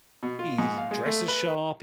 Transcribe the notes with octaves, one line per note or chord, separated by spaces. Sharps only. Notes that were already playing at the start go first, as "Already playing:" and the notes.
B2
F4
G#2
F5
G#3
A3
B4